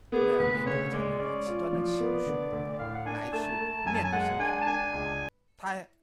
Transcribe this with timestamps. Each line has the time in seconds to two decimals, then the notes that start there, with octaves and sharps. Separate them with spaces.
0.12 B3 G#4
0.39 D2 B4
0.66 C#3 C#5
0.92 G#3 D5
1.19 C#4 D5
1.46 F4
1.73 F3 D5
2.00 B3
2.26 D3
2.52 D2
2.73 D5
2.79 A2 F5
2.95 F#5
3.06 D4 G#5
3.32 A3 A5
3.60 A3
3.86 F#2 G#5
3.95 A5
4.04 G#5
4.12 G#3 F#5
4.39 D4 G#5
4.61 A5
4.66 D4 G#5
4.92 C#2